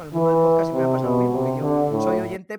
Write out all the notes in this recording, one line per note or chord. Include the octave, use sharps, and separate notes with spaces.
E3
C3
B2
C3
D3
A2